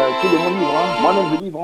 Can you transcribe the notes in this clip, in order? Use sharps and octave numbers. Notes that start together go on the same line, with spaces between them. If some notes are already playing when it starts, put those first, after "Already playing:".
Already playing: C4 E4 A4
E6
A#3 D4 F4 A4 F6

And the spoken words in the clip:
tout le monde livre, hein. moi-même je livre.